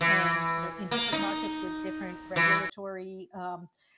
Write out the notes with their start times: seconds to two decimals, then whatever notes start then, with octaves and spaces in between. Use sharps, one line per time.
0.01 E3
0.91 A#3
1.13 D#4
2.36 E3